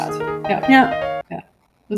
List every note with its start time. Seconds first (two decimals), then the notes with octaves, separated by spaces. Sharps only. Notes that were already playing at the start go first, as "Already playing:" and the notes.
Already playing: D#3 A#3 D#4
0.09 G#4
0.20 A#4
0.27 G#4
0.44 D#5 G5
0.63 D#5 G5
0.81 F5
0.91 D#5
1.01 C#5 F5